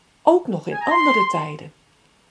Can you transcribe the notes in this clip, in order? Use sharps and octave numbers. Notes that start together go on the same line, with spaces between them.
G#5
A#5
C6